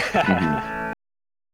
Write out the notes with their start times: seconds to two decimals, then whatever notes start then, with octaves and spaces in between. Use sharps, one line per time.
0.15 C#3 A4
0.26 B4
0.37 A3 A4
0.63 E3 A3 C#4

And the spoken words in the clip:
Mhm.